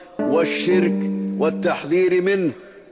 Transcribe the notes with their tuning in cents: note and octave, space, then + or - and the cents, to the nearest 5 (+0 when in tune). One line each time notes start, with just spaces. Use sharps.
A3 -30 D4 +0
G3 +0 D4 +25 A#4 +0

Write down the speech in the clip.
والشرك والتحذير منه